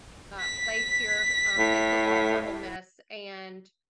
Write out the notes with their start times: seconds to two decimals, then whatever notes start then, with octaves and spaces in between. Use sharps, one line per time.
0.40 B6
1.58 A2